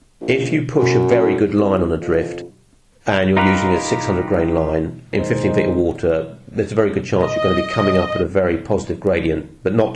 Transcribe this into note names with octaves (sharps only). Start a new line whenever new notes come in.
A#1
F#2
C2
F2
D#4 F4 G4 A#4 B4
D#3 G#3 D#4 C5
D#5